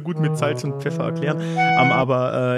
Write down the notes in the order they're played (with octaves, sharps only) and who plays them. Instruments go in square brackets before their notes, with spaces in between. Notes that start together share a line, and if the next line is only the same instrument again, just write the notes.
[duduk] D#3
B2
C#3
E3
[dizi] F#5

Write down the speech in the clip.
gut mit Salz und Pfeffer erklären. Um, aber